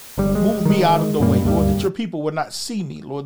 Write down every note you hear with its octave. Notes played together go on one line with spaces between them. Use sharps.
G1 G3
G#3
D#3 G#3
F#2 A#2 G3 A#3
D2 G2 G3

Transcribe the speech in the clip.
Move me out of the way, Lord, that your people would not see me, Lord,